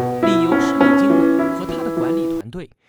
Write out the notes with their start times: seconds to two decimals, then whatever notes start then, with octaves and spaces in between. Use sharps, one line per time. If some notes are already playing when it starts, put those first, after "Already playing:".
Already playing: B2
0.23 E4
0.52 C#4
0.81 C#4
1.10 E3
1.39 E4
1.69 E3
1.97 E3